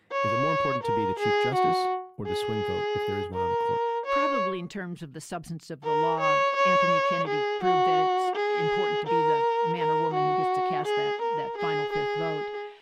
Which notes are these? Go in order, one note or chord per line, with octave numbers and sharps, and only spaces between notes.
C#5
A#4
G#4
F#4
G#4
A#4
C#5
A#4
C#5
C#5
G#4
F#4
G#4
A#4
A#4
F#4
G#4
A#4
G#4
G#4